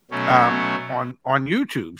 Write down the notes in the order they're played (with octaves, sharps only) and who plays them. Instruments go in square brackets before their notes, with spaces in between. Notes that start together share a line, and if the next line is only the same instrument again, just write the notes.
[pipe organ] B2 F#3 A3 C#4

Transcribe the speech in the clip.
um, on on YouTube.